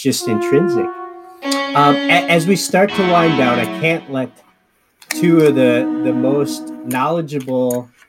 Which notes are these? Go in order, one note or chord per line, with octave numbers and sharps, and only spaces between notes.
F4
F#4
C#4
C#4
E2 F#3 A3 E4 F#4 F#5 C#6
B3 D#4